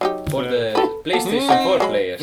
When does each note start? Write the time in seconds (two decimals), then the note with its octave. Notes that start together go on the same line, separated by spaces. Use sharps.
0.01 F#3 D#4 G4
0.75 A4 B4
1.13 A#3 B3 A4
1.49 D#4 F#5 A#5
1.80 F#3 G#3 B5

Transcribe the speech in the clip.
For the PlayStation 4 players.